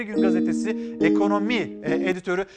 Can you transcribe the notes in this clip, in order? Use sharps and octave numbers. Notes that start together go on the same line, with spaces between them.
A#3 D#4 A#4
G#3 D#4 G#4
G#3 C#4 F4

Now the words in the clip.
Gün Gazetesi ekonomi e, editörü